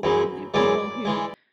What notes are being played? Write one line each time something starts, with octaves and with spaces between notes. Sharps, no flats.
F#2 E3 G#3
F#2 E3 G#3 D5
E3 G#3